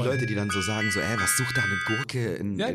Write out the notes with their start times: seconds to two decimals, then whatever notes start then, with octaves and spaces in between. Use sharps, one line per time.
0.12 G#6 D7
0.49 D#6 F#6 C#7 D7 E7 F#7
0.81 B6
1.18 D#6 F6 G6 G#6 B6 C#7
1.55 G6 C#7
1.85 F6 G6 B6 F7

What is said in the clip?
Leute, die dann so sagen, so, ey, was sucht da eine Gurke in, Ja, in